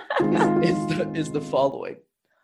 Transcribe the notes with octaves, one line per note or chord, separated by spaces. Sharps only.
D#3 G#3 C4 F4
F4
F4
F4
F4